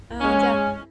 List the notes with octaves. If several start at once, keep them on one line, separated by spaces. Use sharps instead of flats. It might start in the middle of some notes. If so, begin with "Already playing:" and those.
G#3 C#4